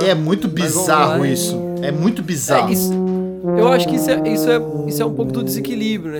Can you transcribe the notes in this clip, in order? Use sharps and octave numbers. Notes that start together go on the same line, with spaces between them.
D#3
E3
F3
F#3
F3
D#3
D3
C3
C#3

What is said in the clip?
É muito bizarro isso. É muito bizarro. É, isso- eu acho que isso é, isso, é, isso é um pouco do desequilíbrio, né?